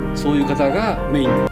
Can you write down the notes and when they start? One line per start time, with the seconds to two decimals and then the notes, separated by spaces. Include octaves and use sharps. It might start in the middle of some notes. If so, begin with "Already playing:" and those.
Already playing: C3 D#3 G3
0.41 A5
0.69 F5
0.97 C5
1.25 C3 D#3 G3 C5